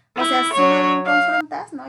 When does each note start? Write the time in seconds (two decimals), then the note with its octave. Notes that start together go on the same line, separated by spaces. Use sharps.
0.17 E4
0.53 F#3 C#5
1.06 F5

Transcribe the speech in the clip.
O sea, sí más bien confrontas, ¿no?